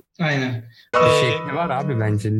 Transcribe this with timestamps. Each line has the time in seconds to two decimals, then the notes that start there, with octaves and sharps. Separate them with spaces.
0.94 B4 D#5 C#6 E6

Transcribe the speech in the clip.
Aynen. Bir E, şekli var abi bence.